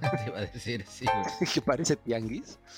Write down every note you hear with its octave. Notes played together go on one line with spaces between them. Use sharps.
D5 G5
A4 C5 G5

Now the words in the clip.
te iba a decir, sí, güey. que parece tianguis.